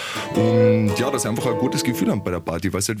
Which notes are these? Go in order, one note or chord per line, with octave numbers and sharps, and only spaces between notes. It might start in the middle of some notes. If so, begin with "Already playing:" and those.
G3 D4 E4
A#3 C4 F#4 A#4 B4 D5
F#2 G#3 C#4 A#5
E2 D#3 A4